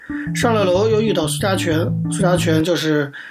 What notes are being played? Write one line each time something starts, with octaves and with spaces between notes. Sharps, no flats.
D4
E3
A2
D4
A2
D3
D4
D3
A2
D4
A2
E3
D4
E3
A2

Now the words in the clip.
上了楼又遇到苏家全，苏家全就是